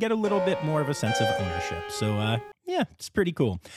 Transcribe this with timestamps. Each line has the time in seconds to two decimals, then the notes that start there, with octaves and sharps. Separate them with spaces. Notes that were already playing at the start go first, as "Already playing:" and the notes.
0.25 F3 C#4 D4 A#4
1.06 A#3 B3 C#4 G5
1.39 G4 G#4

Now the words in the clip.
get a little bit more of a sense of ownership. So, uh, yeah, it's pretty cool.